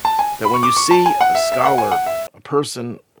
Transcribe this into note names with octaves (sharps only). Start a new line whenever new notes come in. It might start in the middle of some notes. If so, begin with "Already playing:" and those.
A5
G#5
B5
C#6
D6
C#6
A5
G#5
F#5
E5
E5
F#5
G#5
F#5
E5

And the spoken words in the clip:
that when you see a scholar, a person